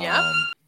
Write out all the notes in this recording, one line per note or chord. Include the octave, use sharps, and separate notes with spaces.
F6